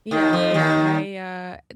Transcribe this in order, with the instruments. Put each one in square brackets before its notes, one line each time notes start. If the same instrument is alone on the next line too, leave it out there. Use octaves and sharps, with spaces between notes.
[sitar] D#2 D#3
F2 F3
D#2 D#3